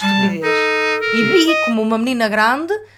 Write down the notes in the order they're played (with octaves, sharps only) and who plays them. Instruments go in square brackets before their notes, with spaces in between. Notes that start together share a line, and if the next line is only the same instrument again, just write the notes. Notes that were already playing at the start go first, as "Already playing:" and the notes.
[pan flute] G3 [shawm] A5
[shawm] D#4 [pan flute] A4
[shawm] A#4
D#5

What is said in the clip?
estupidez. E vi como uma menina grande,